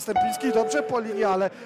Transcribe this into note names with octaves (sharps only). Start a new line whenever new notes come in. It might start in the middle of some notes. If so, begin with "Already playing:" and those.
F#5
A4
A4
G4